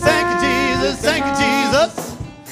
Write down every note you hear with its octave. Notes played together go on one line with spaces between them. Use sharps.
F4
C#4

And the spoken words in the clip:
Thank you, Jesus. Thank you, Jesus.